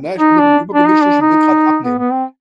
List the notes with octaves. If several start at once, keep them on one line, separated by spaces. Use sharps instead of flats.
D#4
D4
D4
D#4
D4
D#4
B3
B3
C4